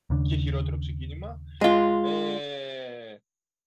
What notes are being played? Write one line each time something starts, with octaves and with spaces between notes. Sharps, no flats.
D#2 C#3 D4
G#3 F4